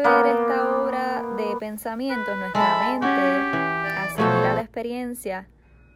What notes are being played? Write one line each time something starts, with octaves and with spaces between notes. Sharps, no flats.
A#3 B3
B4
G#3 A4 E5 A5 B5
C#4 F#4 G4
E3
D5
B2 F3 A3 A4 C5 C#5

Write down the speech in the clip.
ver esta obra de pensamientos, nuestra mente asimila la experiencia